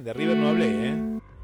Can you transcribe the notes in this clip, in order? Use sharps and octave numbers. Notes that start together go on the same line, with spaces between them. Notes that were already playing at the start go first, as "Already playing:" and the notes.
A3 F#4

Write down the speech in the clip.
De River no hablé, ¿eh?